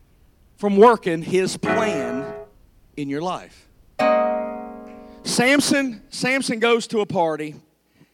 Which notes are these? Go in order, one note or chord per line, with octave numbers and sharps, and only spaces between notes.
G#2 F#3 G#4 D#5 E5
G#3 A#3 C#4 C5 D#5 F#5